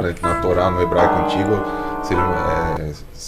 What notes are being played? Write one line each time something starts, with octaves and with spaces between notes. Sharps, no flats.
E4
D#3 F#3 G#3 D4
A4 B4